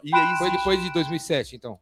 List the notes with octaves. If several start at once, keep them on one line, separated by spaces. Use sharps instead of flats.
G5 B5 C6 F#6 D7 E7